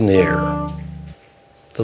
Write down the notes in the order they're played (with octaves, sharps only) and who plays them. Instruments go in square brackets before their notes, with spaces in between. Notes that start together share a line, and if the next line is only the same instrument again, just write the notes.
[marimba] D2 D3 F3 C4 [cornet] D4